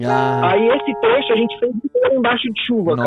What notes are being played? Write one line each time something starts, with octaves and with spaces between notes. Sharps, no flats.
G#4 F5 G#5 A#5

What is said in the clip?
Ah, Aí esse trecho a gente fez inteiro embaixo de chuva, Nossa.